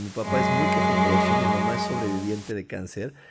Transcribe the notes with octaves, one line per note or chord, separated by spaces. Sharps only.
F#2 G#3